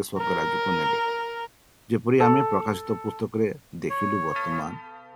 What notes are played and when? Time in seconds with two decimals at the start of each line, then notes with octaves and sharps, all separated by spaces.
0.19 A#4
2.20 A4
3.90 C#5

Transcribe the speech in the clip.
ସ୍ୱର୍ଗ ରାଜ୍ୟକୁ ନେବେ। ଯେପରି ଆମେ ପ୍ରକାଶିତ ପୁସ୍ତକରେ ଦେଖିଲୁ ବର୍ତ୍ତମାନ